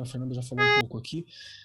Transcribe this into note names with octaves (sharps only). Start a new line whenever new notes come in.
G#4